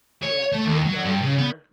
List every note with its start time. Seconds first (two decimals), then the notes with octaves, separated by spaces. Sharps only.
0.23 C#5
0.52 A3
0.66 D#2
0.86 F#3
1.04 G2
1.21 C#3
1.38 B3